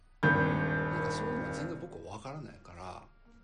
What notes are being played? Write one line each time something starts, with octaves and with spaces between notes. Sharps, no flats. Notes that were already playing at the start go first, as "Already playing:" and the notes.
D#1 G#1 G2 G6